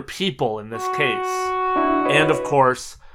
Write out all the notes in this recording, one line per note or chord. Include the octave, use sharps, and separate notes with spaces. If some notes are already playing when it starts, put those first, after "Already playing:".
F#4
D4 E4
B4 C#5 D#5